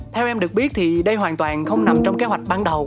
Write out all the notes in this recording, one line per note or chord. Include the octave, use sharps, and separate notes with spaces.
D#4
E4
A#3